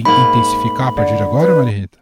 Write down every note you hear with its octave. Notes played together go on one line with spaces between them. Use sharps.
G#2 A#3 B5
D3
B4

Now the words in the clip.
intensificar a partir de agora, Maria Rita?